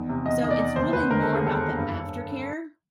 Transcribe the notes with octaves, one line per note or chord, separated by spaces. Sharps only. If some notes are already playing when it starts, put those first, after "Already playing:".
Already playing: E2 D#3
C3
E2 D#5
D#3 D#5
D5
E2
D#2 C5
D#2 B4
D3 A#4
A4
D3
G#4
D#2 A4
D#2
G2
G2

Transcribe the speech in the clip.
So it's really more about the aftercare